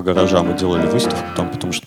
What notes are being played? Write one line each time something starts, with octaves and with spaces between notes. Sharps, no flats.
G3 D4 F4
D3
G3 A#3 D#4
F2
D3 F3
A#2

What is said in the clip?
гаража мы делали выставку там, потому что